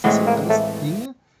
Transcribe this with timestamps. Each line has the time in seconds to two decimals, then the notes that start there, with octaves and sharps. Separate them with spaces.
0.04 A2 E3 G#3 B3 C4
0.27 A#3
0.49 A3